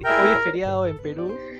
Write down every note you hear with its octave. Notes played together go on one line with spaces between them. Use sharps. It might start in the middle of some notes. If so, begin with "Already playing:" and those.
E4 G#4 A#4 E5 G5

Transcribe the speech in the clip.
hoy es feriado en Perú,